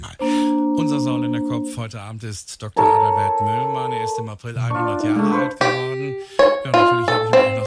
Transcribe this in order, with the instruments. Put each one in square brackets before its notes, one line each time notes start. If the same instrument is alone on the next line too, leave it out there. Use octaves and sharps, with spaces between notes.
[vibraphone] A#3 D4 C5
[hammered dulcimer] A4 A#4 C#5 A5
[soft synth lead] B2
[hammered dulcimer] D4 F4 [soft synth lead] C#6
[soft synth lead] D5
D#4
[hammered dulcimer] D3 A3 [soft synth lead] G#3
[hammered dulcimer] B4 C5 [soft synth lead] C#6
[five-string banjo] G4
C#5
F4
A4
C4